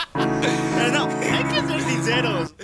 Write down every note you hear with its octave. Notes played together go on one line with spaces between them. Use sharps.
C#3 E3 A3 D#4 F#4
C#3 E3 A3 D#4 F#4
C#3 E3 A3 D#4 F#4
C#3 E3 A3 D#4 F#4
C#2 C#3 E3
C#2 C#3 E3
C#2 C#3 E3
C#2 C#3 E3